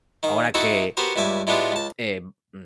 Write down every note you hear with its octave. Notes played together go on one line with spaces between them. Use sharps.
D#3 D#4
A3 C4 D#4 E4 F#4 A4
B3 F#4 G4 A#4 C5
C#2 G2 E5 G#5 D6
A2 G#3 B3 D4 F4 G4
C#2 A5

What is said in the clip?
ahora que, eh,